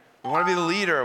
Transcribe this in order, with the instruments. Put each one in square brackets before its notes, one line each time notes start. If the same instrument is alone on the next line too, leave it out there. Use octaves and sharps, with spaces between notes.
[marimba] G5
A5
D#6
F6